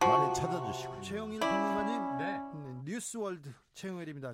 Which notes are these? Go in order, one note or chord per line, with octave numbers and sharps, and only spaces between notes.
C3 F3 F#4
C#4 E4 D5